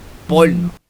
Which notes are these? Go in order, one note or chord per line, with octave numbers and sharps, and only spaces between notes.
F3